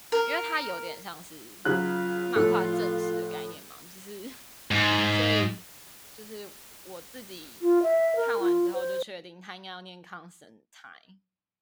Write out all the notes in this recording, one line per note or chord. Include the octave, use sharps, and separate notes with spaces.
A#4
C#3 F#3 F4 F#6
A2 F3 E4 A4 F#6
G#2
F4
E5
A#4
F4
C5